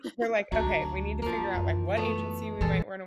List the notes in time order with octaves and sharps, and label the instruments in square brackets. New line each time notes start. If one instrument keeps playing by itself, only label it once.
[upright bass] D2 [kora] F#3 D4
[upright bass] E2 [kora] F3 A#3
[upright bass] F#2 E3
[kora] A3 B3
[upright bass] A#2 E3 [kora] G#3 A4